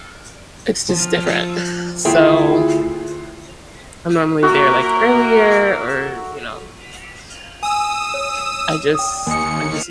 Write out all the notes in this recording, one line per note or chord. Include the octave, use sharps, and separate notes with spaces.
F3
D2 E4 F4 G#4 E5 G5
A#3 E4 F#4 A#4
G#5 D#6 E6
C#5
G5 D#6
D#2 G#5 D#6 C#7